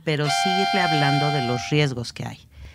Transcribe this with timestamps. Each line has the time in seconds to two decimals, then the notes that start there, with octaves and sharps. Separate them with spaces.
0.24 F5 G5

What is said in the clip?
pero sí irle hablando de los riesgos que hay,